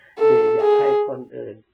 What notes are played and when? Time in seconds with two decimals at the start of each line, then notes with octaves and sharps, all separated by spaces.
0.19 A4
0.61 G#4